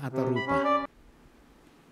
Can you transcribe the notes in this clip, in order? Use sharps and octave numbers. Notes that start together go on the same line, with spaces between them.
C3
B5
C#4
D5